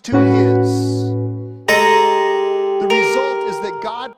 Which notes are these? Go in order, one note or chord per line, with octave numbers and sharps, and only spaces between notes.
A2 C#4 F#4 B4
G#3 G4 A4 D#5 A#5
A#4